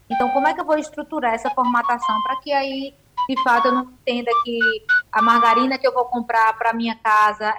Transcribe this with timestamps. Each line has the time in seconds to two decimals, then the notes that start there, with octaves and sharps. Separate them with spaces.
0.11 G5
1.45 G#5
1.64 B5
1.84 C#6
2.02 C6
3.18 B5
3.37 C6
3.56 C#6
4.32 D6
4.61 F#6
4.89 F#6
5.19 D6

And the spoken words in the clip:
Então, como é que eu vou estruturar essa formatação para que aí de fato eu não entenda que a margarina que eu vou comprar para minha casa,